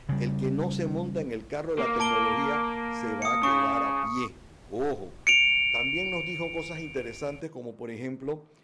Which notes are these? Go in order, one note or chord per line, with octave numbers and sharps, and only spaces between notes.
C#3 G3
A#3
A5 D7 G7
D#6 C#7
C#3 C#6
C#7 D7 F7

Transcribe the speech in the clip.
El que no se monta en el carro de la tecnología se va a quedar a pie. Ojo. También nos dijo cosas interesantes como por ejemplo